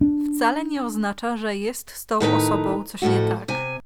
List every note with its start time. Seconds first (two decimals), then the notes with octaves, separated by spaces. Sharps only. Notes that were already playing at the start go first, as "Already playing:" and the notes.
0.01 D4
2.20 A2 D#3 B4 A#5
3.02 F2 A2 A3 F#4
3.48 C3 G#5